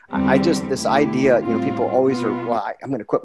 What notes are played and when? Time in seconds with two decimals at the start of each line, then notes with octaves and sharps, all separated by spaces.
0.12 E2 D3 G3 C4 G4
0.77 D3 A3 E4 G4
1.41 A2 G3 C4 F4
2.06 B2 B3 F4